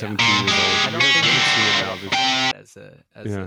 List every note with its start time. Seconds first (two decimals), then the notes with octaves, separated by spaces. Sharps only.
0.20 A#2
0.48 G#3 G4
1.01 C#4
1.23 D3 C4
2.13 C3 G5